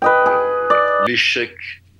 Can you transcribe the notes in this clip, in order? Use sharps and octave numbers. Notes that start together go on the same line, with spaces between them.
B4 D#5 G5
G#4
D5